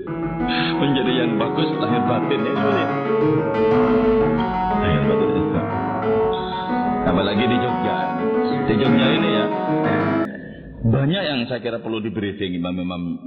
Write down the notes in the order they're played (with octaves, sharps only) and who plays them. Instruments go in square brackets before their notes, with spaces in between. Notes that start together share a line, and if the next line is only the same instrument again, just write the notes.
[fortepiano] E3
E3
B3
E3
F#3
C#4
E3
C#3
F#3
D#3
F#4
B2
E3
C#3
C#4
A1
C#4
C#3
A3
D#3
A2
A3
B1
A3
A3
D#2
F#3
F#3
G#3
C#3
A3
G#2
D#3
G#1
F#3
A1
A3
F#3
F#3
F#3
B3
G#3
A2
A2
F#4
B3
F#3
F#3
C#4
A3
B3
C#3
C#3
D#2
E3
G#3
D#4
F#3
D#3
G#1
E4